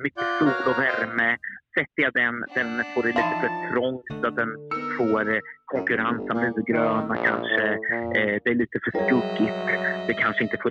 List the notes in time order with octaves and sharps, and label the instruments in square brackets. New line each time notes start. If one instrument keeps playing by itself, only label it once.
[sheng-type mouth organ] F4 D5 F#5 G6
F#4 A#4 C#5 F5 A#5
C5 D#5 F5 G5
[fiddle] D4 F#5
[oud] F3 D#4 E4 [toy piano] F5 C6 [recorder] A5
[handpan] D3 [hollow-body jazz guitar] A3 D#5 F#5
[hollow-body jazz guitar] B3 D#4 [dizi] A#4 [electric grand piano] E6 C#7
[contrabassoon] F#2
F#1
A1
G1
A#2
[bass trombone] D#3
A#1
A2
A#2
[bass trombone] F#3 [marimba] G3 G#4 [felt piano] A#4 C#5 [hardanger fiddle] D#5 E5